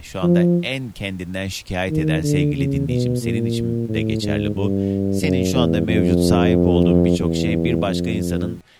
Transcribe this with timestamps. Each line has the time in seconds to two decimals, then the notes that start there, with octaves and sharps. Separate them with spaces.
0.23 F3
1.89 D#3
2.23 D3
2.55 C#3
2.88 B2
3.22 A#2
3.88 A2
4.22 G#2
4.55 G2
5.22 F#2
5.54 E2
5.87 F2
7.19 E2
7.86 F2